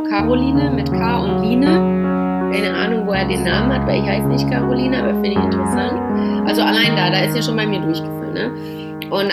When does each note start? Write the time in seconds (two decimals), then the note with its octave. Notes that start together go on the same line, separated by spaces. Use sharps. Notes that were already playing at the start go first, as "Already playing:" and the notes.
Already playing: D#4
0.19 D#2
0.55 C#3
0.92 F#3
1.29 F#3
1.66 F#3
2.04 C#4
2.41 F#4
2.78 F#3
3.14 C#2
3.52 C#2
3.89 C#2
4.25 C#3
4.63 F#4
4.99 G#3
5.36 F#2
5.73 B3
6.10 G#3
6.47 D#4
6.84 D#3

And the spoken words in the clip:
Caroline mit K und Line. Keine Ahnung, wo er den Namen hat, weil ich heiße nicht Caroline, aber finde ich interessant. Also allein da, da ist ja schon bei mir durchgefallen. Ne? Und